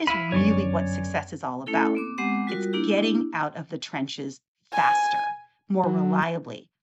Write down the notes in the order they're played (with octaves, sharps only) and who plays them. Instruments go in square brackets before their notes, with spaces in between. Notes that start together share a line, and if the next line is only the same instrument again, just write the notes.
[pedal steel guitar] E4 F5 B5 [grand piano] D#7
[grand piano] G1 F#2 [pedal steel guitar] C#5 D5 C#6
[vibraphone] A3 C#4 E4 A4
A#3 C4 D6
G#3 B3 C4 G4 F#5 D6
G3 F4 F#4 A#4
A#3 D4 E4 G4
[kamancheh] G#5
[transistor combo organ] F#3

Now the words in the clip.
is really what success is all about. It's getting out of the trenches faster, more reliably,